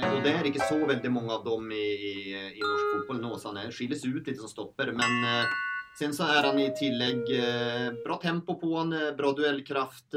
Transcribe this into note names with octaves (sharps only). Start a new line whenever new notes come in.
A2 F#3
C#5 E5 G5
G#4 D#6 F6
C#6 A6 B6 C7 E7 F7
F#6
D#5
A#4